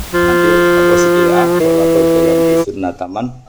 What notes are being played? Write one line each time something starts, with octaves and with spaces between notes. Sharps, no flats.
F3
E3